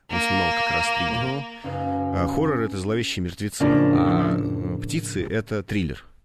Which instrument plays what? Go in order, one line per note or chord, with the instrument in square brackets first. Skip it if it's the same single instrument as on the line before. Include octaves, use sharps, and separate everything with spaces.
[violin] A#3
[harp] F#1 F#2 D#4 B4 F5
[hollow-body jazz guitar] A2 C#3 F3 A#3 D4